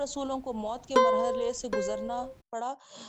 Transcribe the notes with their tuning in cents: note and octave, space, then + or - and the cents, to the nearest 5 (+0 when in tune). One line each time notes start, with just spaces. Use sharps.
C5 -30
C5 +15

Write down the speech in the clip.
رسولوں کو موت کے مرحلے سے گزرنا پڑا،